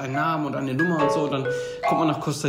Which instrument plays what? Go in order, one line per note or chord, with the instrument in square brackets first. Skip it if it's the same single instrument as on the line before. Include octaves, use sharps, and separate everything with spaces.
[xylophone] F5
G#6
G#4 A4 C#5 D#5 A5 C#6
B4
E5 F5 G5 G#5 C#6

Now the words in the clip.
einen Namen und eine Nummer und so. Und dann kommt man nach Costa